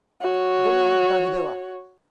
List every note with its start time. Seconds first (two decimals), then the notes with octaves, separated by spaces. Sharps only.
0.22 F#4 C#5